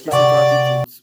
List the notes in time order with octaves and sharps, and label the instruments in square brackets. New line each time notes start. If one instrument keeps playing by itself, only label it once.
[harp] C3 [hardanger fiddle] D5 [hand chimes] F#5 C#6 D6